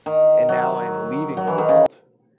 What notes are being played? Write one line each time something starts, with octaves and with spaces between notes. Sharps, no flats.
D#3
F#3
F#3
E3
D#3
C#3